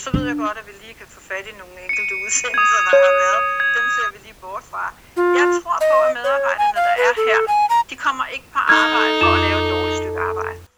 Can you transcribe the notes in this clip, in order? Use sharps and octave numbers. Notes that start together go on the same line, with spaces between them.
D4
C#7 D#7
D#6 G#6
C#5
G#6
F4
D#5
C#5
G#5
F5
B4
A4
G#5
A#5
D#4 A4 F6 G#6
F2 D6 E7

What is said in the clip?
Så ved jeg godt, at vi lige kan få fat i nogle enkelte udsendelser, der har været. Dem ser vi lige bort fra. Jeg tror på, at medarbejderne, der er her, de kommer ikke på arbejde for at lave et dårligt stykke arbejde.